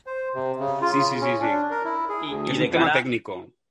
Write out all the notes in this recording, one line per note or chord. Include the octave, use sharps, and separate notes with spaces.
C5
C3
C#3
F4
C#3
C#4
D4
A#4
E4
G#4
D2
F2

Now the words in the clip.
Sí, sí, sí, sí. Y, es un tema técnico.